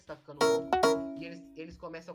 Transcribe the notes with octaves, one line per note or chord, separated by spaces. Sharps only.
C#4 E4 A#4
F#4
C#4 E4 A#4